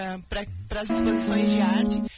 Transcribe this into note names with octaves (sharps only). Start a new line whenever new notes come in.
A#3 E4 C#5
G#3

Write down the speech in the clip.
uhum. as exposições de arte.